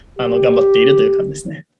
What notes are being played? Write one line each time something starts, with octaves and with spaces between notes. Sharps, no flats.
G4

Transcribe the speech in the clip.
あの、頑張っているという感じですね。